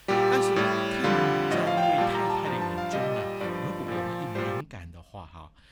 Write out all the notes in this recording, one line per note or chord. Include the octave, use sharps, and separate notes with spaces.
A#2 G3 G4
A2 G3
F2 D3 G3 F4
A2 F3 D#5
F5
G5
F5
A#2 G3 A5
A#5
A5
G2 F3 A#5
A5
F5
A#2 G3 D#5
G2 F3 D5
A#2 F3
A#2 G3 C5